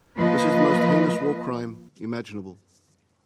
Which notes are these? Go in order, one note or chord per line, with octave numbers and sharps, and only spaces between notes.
F3 A#3 B4 D#5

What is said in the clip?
This is the most heinous war crime imaginable.